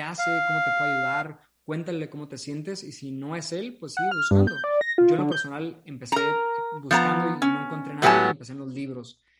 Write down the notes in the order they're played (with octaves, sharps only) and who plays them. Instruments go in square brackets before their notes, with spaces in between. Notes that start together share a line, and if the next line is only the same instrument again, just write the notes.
[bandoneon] F5
[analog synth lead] F#5
F6
G2
G6
D5
A#6
F4
D3
G6
[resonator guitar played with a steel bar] A#4 A#5
F3 B3 A#5
C#4
A2 F#3 B3 G4 G#5 A5